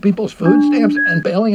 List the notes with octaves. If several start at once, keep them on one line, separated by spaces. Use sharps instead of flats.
D4
G#6